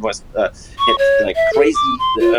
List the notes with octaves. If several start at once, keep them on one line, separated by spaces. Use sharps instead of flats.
C#6
C#5
E5
A4
D6
C6
F4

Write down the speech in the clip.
was uh, had like crazy uh,